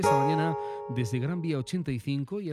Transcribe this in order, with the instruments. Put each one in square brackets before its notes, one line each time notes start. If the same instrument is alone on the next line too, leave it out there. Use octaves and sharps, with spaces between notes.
[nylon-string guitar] G#4 [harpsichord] A#4 C#5